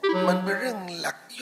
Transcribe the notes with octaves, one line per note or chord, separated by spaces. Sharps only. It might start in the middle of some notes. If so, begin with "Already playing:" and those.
G4
E4
F#3